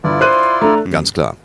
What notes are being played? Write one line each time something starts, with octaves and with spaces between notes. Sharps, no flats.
G1 E4 F4 D5
C5 C6 F#6 D#7
A3 D4 A#5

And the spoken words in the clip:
Ganz klar.